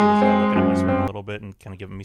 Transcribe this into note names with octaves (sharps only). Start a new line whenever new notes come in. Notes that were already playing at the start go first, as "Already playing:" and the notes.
Already playing: G#3 G#5
C4
F#2
C4